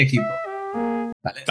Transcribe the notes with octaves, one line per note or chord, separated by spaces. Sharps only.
E5
G4
A#3 G#4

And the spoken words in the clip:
equipo. ¿Vale?